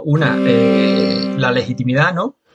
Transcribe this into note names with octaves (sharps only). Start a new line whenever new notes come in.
G3 C4